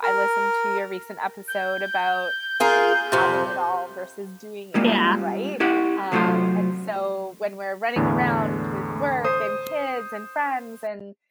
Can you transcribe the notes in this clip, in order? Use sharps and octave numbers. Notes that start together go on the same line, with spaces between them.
A#4
G6
F4 G#4 A#4
F2 C3
G3 G#3 A#3 F4
E4 G4 F#5
C3 F#3 A3 F4 C5
E2 A2 D3
C5 D#6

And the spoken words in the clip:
I listened to your recent episode about having it all versus doing it yeah. all, right? Um, and so when we're running around with work and kids and friends and